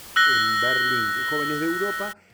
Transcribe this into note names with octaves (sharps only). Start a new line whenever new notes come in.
E6 F#6 A#6 G7